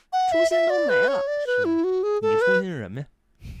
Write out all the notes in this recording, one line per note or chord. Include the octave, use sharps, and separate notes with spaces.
F#5
E5
E5
D5
B4
C#5
D5
B4
E4
F#4
G#4
A4
B4